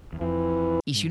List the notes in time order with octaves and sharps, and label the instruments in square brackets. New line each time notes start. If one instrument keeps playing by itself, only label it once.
[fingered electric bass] E2
[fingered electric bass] F2 [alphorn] E3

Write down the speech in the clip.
Y si Mm.